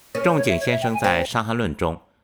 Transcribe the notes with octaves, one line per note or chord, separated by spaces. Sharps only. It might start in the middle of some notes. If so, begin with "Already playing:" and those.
C#4 A#4
C5
C#5
E5
C#5
E5
G5
G#5
C4 G5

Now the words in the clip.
仲景先生在《伤寒论》中，